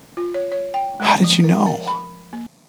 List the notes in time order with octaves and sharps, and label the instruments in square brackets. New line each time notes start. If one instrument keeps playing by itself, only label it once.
[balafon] F4
C#5
C#5
G5
G#3
F3
A#4
A#4
B5
A#3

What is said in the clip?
How did you know?